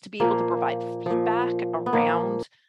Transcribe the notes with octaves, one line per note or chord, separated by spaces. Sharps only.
A#2 F3 A#3
A#2 F3
B3
A#2 F3 A#3